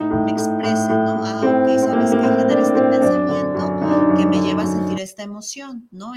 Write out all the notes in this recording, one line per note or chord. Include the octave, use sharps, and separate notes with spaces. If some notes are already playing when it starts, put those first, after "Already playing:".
Already playing: A2 D#4
A2
A2
A2
A2
A2
A2 C4
A2
C4
A2 A#3
A#3
A2 C4
A2 D4
A2 C4
F#2 D4
D3
F#2
D3 D#4
D4
D#4
F#2
D3
F#2